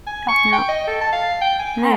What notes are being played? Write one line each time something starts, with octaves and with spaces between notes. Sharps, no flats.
G#5
C#6
G5
D#5
A4
A5
F5
G5
G#5